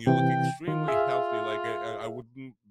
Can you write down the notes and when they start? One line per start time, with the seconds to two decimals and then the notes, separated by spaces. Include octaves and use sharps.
0.07 C3 E3 G5
0.68 D#3 F4
0.88 G#4 E5 F5